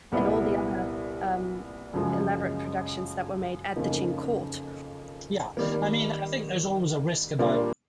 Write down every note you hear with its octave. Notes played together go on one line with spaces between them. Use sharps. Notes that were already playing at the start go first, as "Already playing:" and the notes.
C2 A#2 G3 B3 E4
F#2 C#3 F3 G#3
F2 C#3 F3 A#3 D#4
D#3 G3 A#3
A#2 G3 A#3 D4 F4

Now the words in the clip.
and all the other um, elaborate productions that were made at the Qing court. Yeah, I mean, I think there's always a risk about